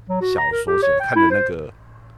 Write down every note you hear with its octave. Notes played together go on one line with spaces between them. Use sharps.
F#3
F#4
A#5
A#4
G4
C#5
G5
E4
C5